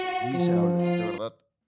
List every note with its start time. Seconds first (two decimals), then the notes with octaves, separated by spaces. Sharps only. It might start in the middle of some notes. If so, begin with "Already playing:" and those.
Already playing: F#4
0.35 F3
0.83 F4